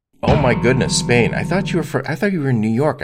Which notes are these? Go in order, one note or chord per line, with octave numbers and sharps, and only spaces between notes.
G1 D#2 E3 F#3